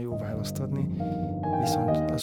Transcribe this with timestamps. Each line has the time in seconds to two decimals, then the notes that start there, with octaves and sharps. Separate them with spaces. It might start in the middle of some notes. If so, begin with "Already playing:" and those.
0.11 G1 D#5
0.33 G1
0.55 G1
0.78 F2
0.99 D#3 F5
1.22 G1
1.43 D#3 G#5
1.53 G5
1.63 D#3 F5
1.72 G5
1.88 D#2 D#5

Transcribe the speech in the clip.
jó választ adni, viszont az